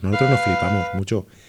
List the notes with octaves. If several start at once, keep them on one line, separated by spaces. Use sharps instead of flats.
B4 F5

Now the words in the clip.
Nosotros nos flipamos mucho